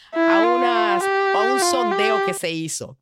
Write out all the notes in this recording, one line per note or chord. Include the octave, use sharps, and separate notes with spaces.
E4
F4
G4
F4
G4